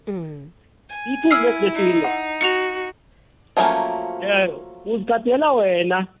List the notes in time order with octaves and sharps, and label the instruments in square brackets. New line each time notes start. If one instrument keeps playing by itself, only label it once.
[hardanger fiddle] G#5
[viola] E4 [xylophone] E6 F6 C7
[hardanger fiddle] D#4
[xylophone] F#5
[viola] F#4 [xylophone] C#7 F7
[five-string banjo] F3 F#3 A3 A#3 C#4